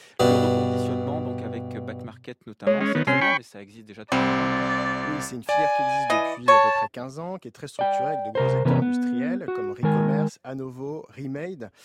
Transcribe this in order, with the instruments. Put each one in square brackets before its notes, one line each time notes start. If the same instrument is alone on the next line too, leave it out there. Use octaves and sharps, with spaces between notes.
[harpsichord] G2 B2 D4
[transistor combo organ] G#3 [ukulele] C#5
[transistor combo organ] G#3 C#4
D#3 B3
[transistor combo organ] C3 C6 [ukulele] C#4
[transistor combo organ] G5 B5 C#6
[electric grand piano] C2 C4 [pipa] G3 [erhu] D5
[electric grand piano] D5 [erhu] G#5
[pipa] E3 D#5
[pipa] C#5 [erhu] A5
[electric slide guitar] D5 G5
C3 A#4 C5
C3 E3 B3 C#4 A#4 B4
B3
F#4
D#3 G#3 A#4 G#5